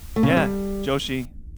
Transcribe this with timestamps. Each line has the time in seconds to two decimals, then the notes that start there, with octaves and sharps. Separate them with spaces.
0.16 A3
0.23 C#3
0.30 C4
0.37 G3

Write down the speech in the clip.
Yeah, Joshi,